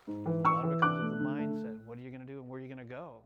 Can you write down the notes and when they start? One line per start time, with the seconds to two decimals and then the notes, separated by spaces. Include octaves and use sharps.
0.07 G#2
0.26 E3
0.44 E3 C#6 E6
0.63 E3
0.82 D4 D6 F#6
1.01 A3
1.20 D3
1.39 A3